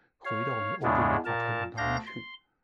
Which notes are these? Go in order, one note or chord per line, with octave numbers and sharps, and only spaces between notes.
C#5 F5
E2 A2 C#3 G#3 B3 D4
A#2 A#4 A5
D2 D4 F5 G6 A#6
C6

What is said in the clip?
回到那个欧洲文化传统当中去，